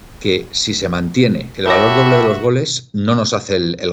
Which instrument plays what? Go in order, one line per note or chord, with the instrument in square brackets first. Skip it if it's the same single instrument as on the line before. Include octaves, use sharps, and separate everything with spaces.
[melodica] E4 G4 A4 [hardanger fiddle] F#4 [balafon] A#4 C#5 [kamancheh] E5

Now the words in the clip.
que si se mantiene el valor doble de los goles, no nos hace el, el